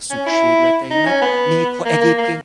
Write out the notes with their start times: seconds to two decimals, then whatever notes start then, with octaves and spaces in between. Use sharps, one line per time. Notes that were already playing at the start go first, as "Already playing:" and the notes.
0.10 C#4
0.26 E4
0.90 D#4
1.06 C#4
1.22 B3
1.85 A#3
2.01 A#3
2.18 A#3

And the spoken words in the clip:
szükségleteimet, még ha egyébként